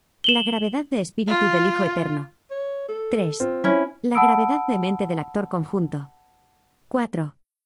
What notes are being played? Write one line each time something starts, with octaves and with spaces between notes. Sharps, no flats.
E7 F#7 G7
F4
C#5
A4
C4 F4
C#4 E4
F#5 A5 B5 D#6 E6 D7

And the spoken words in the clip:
La gravedad de espíritu del Hijo Eterno. 3. La gravedad de mente del actor conjunto. 4.